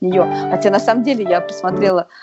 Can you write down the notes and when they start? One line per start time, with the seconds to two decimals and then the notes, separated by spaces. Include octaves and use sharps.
0.11 D3 G3 F#5
0.21 G5
0.31 G5
0.41 F#5
0.51 E5
1.26 E5
1.30 D5
1.70 D3 F#3 A3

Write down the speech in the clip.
нее. Хотя на самом деле я посмотрела э,